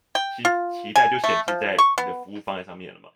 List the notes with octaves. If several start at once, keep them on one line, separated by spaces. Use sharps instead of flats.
G5
F4
G#5
A3
F3
C#6
B3